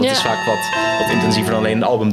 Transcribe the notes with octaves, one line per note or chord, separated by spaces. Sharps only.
F#3 A5 A#5
A#2 E4 C5
F#2 F#3 E4 G#4